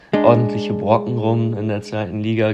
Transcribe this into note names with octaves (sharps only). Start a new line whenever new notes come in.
G#3 D4